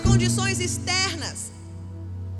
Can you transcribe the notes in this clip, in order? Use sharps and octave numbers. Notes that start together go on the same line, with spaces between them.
A#2 C#4